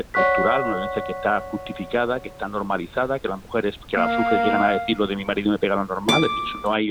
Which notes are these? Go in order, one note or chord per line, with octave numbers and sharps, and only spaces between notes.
C#5 D5 F#5 C#6 F#6 B6
A#3 F5
D6